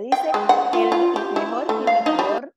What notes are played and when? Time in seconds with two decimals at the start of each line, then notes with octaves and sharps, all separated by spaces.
0.12 G5
0.34 G#3
0.49 F#5
0.73 F4
0.92 F4
1.16 G4
1.36 E4
1.69 A3
1.87 F5
2.06 D#4
2.19 G3